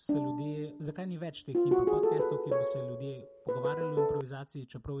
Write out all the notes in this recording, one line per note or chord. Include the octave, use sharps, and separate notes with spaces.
D4
F4
F#4
G#4
A4
B4
C#5
B4
B4
B4
A4